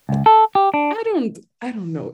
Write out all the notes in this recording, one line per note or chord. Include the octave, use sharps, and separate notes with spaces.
C#2
A4
G4
D4